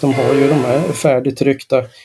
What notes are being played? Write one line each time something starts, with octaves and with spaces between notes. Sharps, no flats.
D3 E4 F#4 F5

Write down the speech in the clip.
de har ju de här färdigtryckta